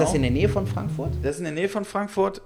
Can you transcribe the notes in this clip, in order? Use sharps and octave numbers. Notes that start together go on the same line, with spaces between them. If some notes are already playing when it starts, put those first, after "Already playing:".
A1 F#3 G#3
F#1
A#1 F2 C3 D4
G2 A#2
D#3
D#2 B2